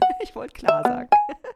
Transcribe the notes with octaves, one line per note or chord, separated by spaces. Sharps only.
F#5
E5
B3
G#5